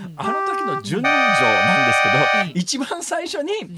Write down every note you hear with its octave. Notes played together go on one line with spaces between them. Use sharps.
G4
D5 D#5 F#5 G5 D#6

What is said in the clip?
あの時の順序なんですけど、一番最初に